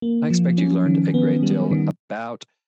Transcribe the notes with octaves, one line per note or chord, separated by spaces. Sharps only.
A#3
F3
C#4
D#3
B3
G3
D#3